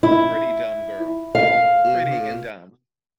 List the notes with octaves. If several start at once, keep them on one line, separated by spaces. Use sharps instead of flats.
E4
F5